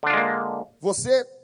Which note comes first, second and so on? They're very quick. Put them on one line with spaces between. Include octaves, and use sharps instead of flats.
D3 D4 F4 G#3 A#3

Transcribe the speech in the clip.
Você